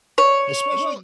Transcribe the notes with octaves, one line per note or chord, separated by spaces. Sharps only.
C#5